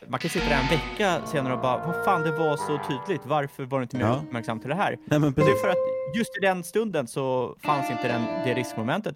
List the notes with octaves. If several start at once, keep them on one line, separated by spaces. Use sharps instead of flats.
G#3 B3
F#1 A#3 A#4 A5
F2 B2 B3
A#1 A3 F4
A#4
G2 D3 G#4 B5
D#4
C5
D4 D#4 F4
E4 D5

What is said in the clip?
man kan sitta där en vecka senare och bara, vad fan, det var så tydligt. Varför var det inte mer ja. uppmärksam till det här? Nej, men det är för att just i den stunden så fanns inte den, det riskmomentet